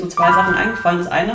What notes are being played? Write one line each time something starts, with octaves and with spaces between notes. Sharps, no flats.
D6
B5
F6
G6